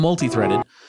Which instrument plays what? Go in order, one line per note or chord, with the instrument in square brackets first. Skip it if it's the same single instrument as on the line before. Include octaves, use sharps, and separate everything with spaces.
[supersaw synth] C#3 E3 B3 [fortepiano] E4
[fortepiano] F#4
G#4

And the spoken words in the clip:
multi-threaded,